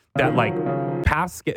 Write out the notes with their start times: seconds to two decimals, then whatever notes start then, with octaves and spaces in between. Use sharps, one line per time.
0.16 C#3
0.24 D#3
0.35 F#3
0.45 F3
0.56 D#3
0.66 C#3
0.88 F3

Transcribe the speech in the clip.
that like Pascal.